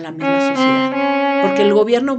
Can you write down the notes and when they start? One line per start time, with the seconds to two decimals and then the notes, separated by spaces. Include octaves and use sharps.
0.21 C#4
0.58 C4
0.94 C#4